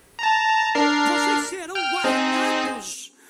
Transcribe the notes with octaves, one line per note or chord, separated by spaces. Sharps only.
A5 A#5
D4 A#4 C7
G5 F6
C4 D#4 G#4